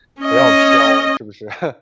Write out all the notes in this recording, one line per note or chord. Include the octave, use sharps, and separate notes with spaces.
C#4 D#5